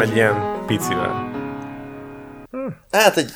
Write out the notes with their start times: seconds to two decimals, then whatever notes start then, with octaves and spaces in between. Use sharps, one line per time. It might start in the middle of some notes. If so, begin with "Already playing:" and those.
Already playing: G#3 B3
0.11 G#3
0.29 G#4
0.41 G#3
0.55 F#3
0.68 E3
0.81 B2 F#4
0.99 G#2
1.16 B2
1.34 C#3